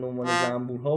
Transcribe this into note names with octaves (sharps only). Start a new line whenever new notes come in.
F3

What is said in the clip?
به عنوان زنبورها